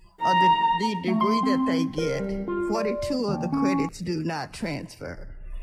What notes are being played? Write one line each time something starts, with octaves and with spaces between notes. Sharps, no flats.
A#5
A3
C6
C4
A#4
G3
F4
D5
D#2
C#4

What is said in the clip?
uh, the, the degree that they get, 42 of the credits do not transfer.